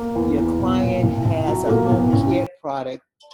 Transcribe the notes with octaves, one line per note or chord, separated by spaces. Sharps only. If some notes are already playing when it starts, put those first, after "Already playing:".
Already playing: A#3
E2
E2
B2
A#2
C2
C2
F#3
A3
A#2 A#3
A#3
C2 B3
C2 C#4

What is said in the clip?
your client has a home care product